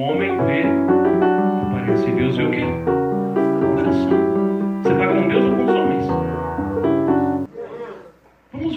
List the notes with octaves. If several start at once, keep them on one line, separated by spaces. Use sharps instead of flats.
F#2 A#4
G4
F#4
E3 C#4 E4
F#2 C#4 E4
F#3 D4 F#4
E4 G4
F#3
D4 F#4
G3
G3
F#3 E4 G4
F#3
B2
E2
C#3 F#4 A#4
G3
C#3 E4 G4
F#2 E4 G4
F#3 C#4 E4
F#3 E4 G4
G3
G3
C#3 F#4 A#4
G3 E4 G4
G3 E4 G4
E4 G4
G3
F#4 A#4
C#3
E2
E3
G2
A#4
C#3 E4 G4
F#2 D4 F#4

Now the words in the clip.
homem vê aparência, e Deus vê o quê? O coração. Você está com Deus ou com os homens? Vamos